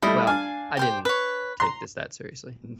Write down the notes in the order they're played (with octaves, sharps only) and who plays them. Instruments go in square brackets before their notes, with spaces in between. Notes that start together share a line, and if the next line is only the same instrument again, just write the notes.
[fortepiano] G3 A3 [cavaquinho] E4 D#5
[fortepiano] D4 G#5 [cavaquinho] F5
[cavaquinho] G4 C5 G5
B4 C#5
[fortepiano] A#5 C6